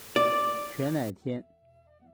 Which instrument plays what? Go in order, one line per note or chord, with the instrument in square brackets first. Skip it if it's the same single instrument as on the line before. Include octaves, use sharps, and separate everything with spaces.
[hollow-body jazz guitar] D5